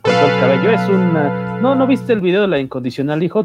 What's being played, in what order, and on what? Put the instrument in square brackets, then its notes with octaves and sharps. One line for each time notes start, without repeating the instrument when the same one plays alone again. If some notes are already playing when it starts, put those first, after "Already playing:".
[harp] B2 F#3 C#4 [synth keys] A4 B4 F5